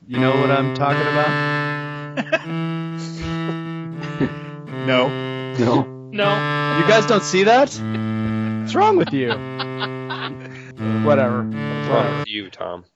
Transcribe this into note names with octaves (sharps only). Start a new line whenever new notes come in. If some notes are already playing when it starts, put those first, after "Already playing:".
C3
D3
E3
E3
D3
C3
D3
A2
C3
A2
D3